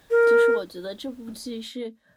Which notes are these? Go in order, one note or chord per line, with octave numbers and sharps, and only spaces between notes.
A#4